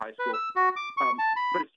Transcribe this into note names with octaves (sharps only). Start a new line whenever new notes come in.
B4
E6
F#4
D6
C#6
A5
B5